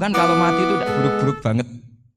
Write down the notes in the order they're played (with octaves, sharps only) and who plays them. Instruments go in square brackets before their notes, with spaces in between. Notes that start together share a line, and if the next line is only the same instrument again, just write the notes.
[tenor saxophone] B3 [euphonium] E4 [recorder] D6
[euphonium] G#3 [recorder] A4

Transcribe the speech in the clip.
kan kalau mati itu tidak buruk-buruk banget.